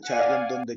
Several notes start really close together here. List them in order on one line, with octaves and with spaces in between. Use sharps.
F#5 G#5 D5 F5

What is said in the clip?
cha- don- donde